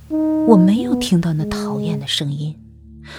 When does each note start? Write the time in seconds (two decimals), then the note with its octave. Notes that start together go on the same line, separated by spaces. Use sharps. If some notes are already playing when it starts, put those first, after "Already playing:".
0.12 D#4
0.76 B3
1.40 G#3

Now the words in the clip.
我没有听到那讨厌的声音。